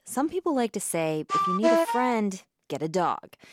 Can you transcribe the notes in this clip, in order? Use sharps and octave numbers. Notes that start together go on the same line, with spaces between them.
D6
E4
A#5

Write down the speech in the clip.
Some people like to say if you need a friend, get a dog.